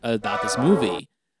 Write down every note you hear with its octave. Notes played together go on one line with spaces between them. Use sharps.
B4 D5 E5 F#5
F2 D3 C#4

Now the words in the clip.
about this movie